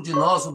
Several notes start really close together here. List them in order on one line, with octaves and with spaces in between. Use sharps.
C#6 C#5 C6